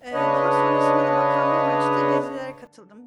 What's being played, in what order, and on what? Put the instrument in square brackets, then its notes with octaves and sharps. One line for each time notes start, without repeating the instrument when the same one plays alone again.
[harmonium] C#3 D4 B4 C#5 D#5